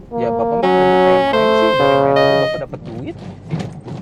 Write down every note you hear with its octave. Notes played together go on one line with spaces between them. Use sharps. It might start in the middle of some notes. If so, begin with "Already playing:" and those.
A#3
F#3 C#4
A3 C5
C#3
D#5